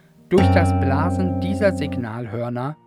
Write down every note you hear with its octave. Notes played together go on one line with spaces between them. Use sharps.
F#2 C4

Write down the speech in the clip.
Durch das Blasen dieser Signalhörner,